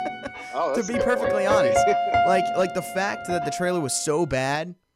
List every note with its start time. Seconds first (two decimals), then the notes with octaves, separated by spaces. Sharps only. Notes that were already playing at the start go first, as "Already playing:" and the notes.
Already playing: F#5
0.94 C#5
0.99 C5
1.24 C#5
1.50 C#5
1.76 F5
2.14 F5
3.29 F5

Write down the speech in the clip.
oh, to be good point. perfectly honest, like like the fact that the trailer was so bad